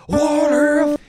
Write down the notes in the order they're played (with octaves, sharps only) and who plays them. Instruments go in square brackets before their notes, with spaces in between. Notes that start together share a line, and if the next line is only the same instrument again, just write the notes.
[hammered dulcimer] D4